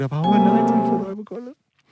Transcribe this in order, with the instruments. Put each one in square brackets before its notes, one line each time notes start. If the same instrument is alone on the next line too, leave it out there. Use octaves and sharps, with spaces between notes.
[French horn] C3 [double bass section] F#3 G3 A3 [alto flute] A#3 [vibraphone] G#5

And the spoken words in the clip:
Der bare, åh oh, nej, telefonen røg på gulvet.